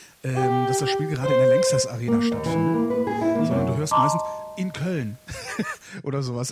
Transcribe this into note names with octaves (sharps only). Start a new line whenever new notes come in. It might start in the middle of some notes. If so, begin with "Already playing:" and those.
G4
C5
A#3
D#2
E3
A#3
B4
G#4
E4
A#3
F#2
D#5 A5 A#5 C6 D6